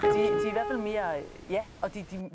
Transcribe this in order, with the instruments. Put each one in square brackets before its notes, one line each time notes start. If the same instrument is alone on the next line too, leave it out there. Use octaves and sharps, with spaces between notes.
[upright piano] G#4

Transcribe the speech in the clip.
kan de, sige. De er i hvert fald mere... Ja, og de, de,